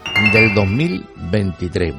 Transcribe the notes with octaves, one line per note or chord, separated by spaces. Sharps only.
F7
C7
E7
D7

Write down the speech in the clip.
del 2023.